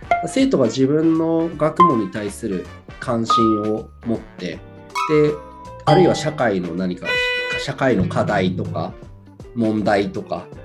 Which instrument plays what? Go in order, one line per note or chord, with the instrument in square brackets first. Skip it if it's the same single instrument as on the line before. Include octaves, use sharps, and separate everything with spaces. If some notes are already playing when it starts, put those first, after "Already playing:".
[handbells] F5
C6
[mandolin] D#6
[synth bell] B5 [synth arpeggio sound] C#6 D#6 E6
[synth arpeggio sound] D3 D#3 [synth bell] G5 G#5 B6
[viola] B4
[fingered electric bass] G#2 D#3 E3 F#3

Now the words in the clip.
生徒が自分の学問に対する関心を持ってであるいは社会の何か社会の課題とか問題とか